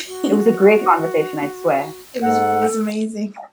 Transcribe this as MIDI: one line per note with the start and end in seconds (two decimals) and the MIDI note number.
0.08 2.01 66
2.23 2.66 44
2.23 2.88 69
2.23 2.66 78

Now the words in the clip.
It was a great conversation, I swear. It was it was amazing.